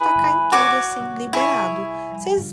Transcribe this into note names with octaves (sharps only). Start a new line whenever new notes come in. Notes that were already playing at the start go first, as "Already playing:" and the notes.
Already playing: E4 G#4 B4
F#4 C#5 D6
E4 G#4 C#5